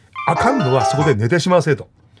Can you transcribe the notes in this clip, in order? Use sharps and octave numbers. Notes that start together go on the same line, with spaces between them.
C6 D6
D#4 F4 G#4 A4 A5
D#5 F6 F#6 A6
G4 G#4 E5
G#4 B4 C5 C#6